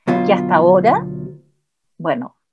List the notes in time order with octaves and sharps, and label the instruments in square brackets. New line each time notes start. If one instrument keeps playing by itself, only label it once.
[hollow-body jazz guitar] D2 B2 F#3 F4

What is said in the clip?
que hasta ahora, bueno,